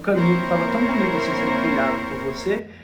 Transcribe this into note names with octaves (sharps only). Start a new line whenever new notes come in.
A#3 C4 E4 A#4 C5 C#5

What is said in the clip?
caminho que estava tão bonito assim sendo trilhado por você